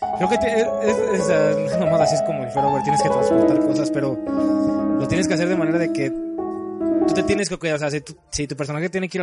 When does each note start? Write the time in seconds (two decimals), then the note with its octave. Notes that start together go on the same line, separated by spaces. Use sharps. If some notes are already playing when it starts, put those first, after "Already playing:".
0.02 F#5
0.13 F#5
0.23 G#5
0.34 E5
0.66 C#5
0.87 B4
0.97 A4
1.08 B4
1.19 C#5
1.29 C#5
1.72 D#5
1.86 E5
2.00 F#5
2.57 G#5
2.67 A5
2.78 A5
2.89 G#5
2.99 C#5
3.10 B4
3.20 A4
3.30 E4
3.41 D#4
4.27 C#4
4.37 D#4
4.47 C#4
4.68 C#4
4.79 D#4
4.90 C#4
5.00 D#4
5.11 D#4
5.53 E4
6.38 F#4
6.80 E4
6.91 D#4
7.01 F#4
7.12 E4